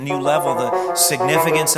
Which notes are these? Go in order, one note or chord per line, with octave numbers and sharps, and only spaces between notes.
F#3
F3
F3
E3
F3
F#3
F3
F#3
E3
D#3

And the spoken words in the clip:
new level the significance